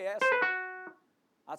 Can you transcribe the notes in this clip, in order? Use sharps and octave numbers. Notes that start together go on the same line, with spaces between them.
C5
B4
F#4